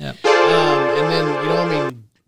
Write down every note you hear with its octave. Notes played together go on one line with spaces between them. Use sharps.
F4 G#4 A4 C5 D5 A5